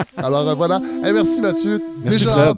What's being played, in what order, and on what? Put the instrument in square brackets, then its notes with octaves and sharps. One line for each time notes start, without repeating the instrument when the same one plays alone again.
[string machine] C4
E4
C3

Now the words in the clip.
Alors euh, voilà. Hey, merci Mathieu. Merci, Déjà Fred.